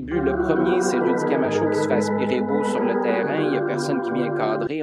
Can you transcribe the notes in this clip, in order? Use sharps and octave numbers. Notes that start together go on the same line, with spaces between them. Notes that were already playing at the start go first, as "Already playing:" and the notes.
Already playing: D2
F#3 F4 G4
E4 F#4
B3 F4 G4
F#4
F4 G4
D#3 A4 B4
G#4 A#4
G#2 G#4 A#4
A4 B4
G#3 A4 B4
B3
A4 B4
B4
G3 G#4 A#4
F#4 G#4
D3
F4 G4
B3
D3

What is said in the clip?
buts. Le premier, c'est Rudy Camacho qui se fait aspirer haut sur le terrain. Il n'y a personne qui vient cadrer.